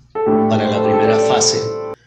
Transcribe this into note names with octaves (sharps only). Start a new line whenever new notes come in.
A4
A2 A3 D4 G4
C5
A4
G4
A4
D5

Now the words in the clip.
para la primera fase.